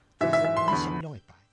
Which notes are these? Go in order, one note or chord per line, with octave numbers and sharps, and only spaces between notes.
G#2 E3 E5
E5
E5
C6
E2 D3 B5